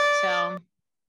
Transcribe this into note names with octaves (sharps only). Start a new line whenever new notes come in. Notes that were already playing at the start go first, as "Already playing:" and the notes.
Already playing: D5